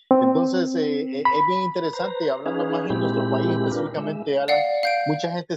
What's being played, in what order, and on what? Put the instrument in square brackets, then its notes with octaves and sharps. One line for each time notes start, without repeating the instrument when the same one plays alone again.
[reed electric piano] C4
B5
[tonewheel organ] B4 C5 A#5
C#4 D#4 G#4 B4 F5
A#2 G#3 C4 E4 G4 B5
D4 F4 A#4 B4
G#3 E5
[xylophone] D5 F5 F#5
F5 G6 D7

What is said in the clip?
Entonces, eh, eh, es bien interesante, hablando más en nuestro país específicamente, Alan, mucha gente